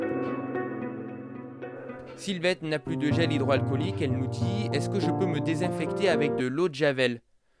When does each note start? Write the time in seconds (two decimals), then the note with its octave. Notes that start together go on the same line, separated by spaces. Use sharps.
0.11 C3
2.87 C3
3.11 A#2
3.33 G2
3.56 A#2
3.79 G2
4.10 A#2
4.41 A#2
4.71 F3
5.03 D3
5.33 D3
5.64 F3
5.87 G3
6.10 A#3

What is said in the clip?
Sylvette n'a plus de gel hydroalcoolique, elle nous dit Est-ce que je peux me désinfecter avec de l'eau de Javel?